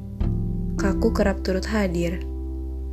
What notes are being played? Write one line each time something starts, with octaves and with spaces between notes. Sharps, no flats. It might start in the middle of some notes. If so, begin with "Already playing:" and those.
D1 F3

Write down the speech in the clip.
kaku kerap turut hadir.